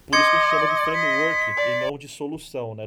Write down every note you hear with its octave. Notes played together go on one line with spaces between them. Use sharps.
D#5 C6 D6 G#6 C#7
D#5 B6
D5